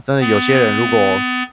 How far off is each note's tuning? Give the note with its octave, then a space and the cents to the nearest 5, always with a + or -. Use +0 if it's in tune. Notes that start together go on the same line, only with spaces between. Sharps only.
B3 +30